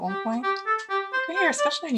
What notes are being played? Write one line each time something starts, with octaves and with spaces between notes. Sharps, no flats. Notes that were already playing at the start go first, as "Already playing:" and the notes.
G4
G4
A4
G4
C5
C5
D5